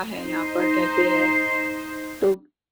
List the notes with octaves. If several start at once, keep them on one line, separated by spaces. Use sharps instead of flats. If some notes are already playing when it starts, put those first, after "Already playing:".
D#4 C5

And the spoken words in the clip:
है यहाँ पर, कैसे है। तो